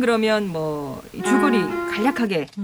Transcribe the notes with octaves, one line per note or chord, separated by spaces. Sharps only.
G#3 F#4
F4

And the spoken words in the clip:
그러면 뭐이 줄거리 간략하게